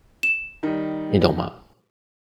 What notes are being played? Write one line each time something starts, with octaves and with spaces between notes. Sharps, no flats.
E7
D#3 G3 D#4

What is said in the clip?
你懂吗？